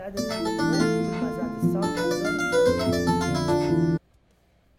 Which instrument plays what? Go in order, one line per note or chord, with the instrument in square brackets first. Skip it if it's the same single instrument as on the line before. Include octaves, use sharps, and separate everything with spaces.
[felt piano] A3 [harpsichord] D5
[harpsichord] E5
[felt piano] E4
[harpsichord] A4
[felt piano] E3 [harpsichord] D4
[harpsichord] G4
[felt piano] A3 [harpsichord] F4
[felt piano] A3
A3
A3
F3
[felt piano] D4 [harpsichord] A4
[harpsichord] B4
[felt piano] F4
[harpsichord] D5
[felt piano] D4 [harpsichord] F5
[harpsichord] F5
[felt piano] D4
[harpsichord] B4
[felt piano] F2 [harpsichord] C5
[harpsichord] E5
[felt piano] F2
[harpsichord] D5
[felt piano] F3 [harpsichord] A4
[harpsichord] F4
[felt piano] D3
[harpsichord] E4
[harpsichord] D4 [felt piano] F4
[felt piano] E3